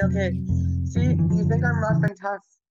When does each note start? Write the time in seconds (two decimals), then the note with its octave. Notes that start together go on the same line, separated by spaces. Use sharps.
0.02 F2 C3 F#3
0.49 F2 C3
0.96 F#2 D3 F3
1.07 E3
1.19 E3
1.30 F3
1.43 F#2 D3
1.90 C#3 E3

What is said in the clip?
Okay. See, you think I'm rough and tough